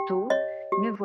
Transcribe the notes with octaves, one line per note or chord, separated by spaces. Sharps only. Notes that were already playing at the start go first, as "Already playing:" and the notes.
Already playing: G4 G5
C#5 D#5
G4